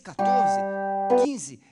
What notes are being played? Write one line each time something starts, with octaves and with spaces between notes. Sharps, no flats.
G3 G4
B3 B4